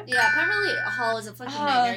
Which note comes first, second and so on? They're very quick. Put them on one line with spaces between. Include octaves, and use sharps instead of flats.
A6 G6 F#6 D7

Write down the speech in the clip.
yeah, Pemberley Hall is a fucking Uh, nightmare.